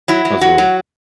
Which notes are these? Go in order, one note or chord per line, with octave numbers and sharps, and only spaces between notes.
F#3 E4
F#3
F#3 F#4
F#3